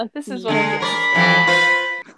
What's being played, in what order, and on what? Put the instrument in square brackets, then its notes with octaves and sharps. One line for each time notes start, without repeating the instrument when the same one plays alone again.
[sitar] D3 G#3
[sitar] A#4 C#5 D5 [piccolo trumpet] B5
[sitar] F2 E3 G3
F4 B4 C5